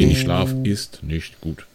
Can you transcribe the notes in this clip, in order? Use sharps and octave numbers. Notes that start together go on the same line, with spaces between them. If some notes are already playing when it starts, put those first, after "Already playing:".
C3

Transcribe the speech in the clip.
Wenig Schlaf ist nicht gut.